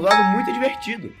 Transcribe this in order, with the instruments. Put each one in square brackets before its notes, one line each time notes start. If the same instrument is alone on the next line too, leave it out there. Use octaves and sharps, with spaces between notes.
[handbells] G#5 A#5 E6 G#6 A#6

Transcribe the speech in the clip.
zoado muito divertido.